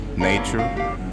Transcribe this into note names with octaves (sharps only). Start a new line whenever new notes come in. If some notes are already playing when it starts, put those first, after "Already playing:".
A#3 D4 A4 C#5 F5 A#5
A#3 B3 C#4 E4
C4 F#4 F5
G4 F5